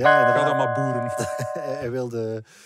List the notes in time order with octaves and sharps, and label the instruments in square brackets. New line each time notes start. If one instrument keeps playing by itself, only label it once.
[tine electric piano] D5 D#5 F#5 C6 F#6 G#6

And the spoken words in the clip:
Ja. Ga dan maar boeren. hij, wilde